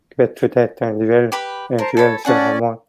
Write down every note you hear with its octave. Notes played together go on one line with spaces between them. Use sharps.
G4 B4 B5
A#4 C5 A5 A#5
A4 C#5 A5 B5
C#4 G#4 D5 F#5 A5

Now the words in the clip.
être un duel, un duel selon moi.